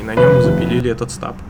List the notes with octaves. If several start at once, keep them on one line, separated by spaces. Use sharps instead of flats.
F1 B4
F1